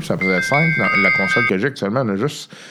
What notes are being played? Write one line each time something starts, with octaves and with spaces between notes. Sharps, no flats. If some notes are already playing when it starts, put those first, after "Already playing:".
C7
G6
C#7
D#6 C7
C#7
C7
G6